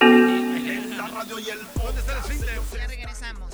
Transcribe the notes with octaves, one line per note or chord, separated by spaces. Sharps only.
B3 C#4 F#4 A4